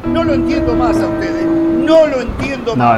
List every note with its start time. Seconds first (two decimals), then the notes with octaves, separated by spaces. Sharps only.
0.04 B2 E4
0.27 E4
0.50 D#4
0.72 E4
0.95 A2 D#4
1.41 E3